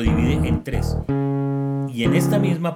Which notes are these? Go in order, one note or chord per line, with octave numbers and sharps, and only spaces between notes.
D1 E2 D#3
D#1
C#3
C#3 F3